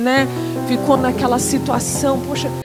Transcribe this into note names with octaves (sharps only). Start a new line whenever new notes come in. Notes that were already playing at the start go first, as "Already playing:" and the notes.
B2
E4
C4
G3
F2
G#3
D#3
C3
F2
F2
F3
C3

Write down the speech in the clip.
né, ficou naquela situação. Poxa,